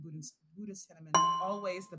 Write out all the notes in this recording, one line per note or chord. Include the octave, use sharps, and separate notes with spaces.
C6